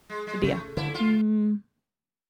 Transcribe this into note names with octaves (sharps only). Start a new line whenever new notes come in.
G#3
G#3
C#3 A3
D3 E4
F4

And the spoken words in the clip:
för det. Mm.